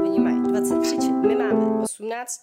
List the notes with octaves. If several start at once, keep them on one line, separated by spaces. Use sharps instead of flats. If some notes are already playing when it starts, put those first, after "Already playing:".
Already playing: E4 G4
B3
G4
E4
C4
G#4
A3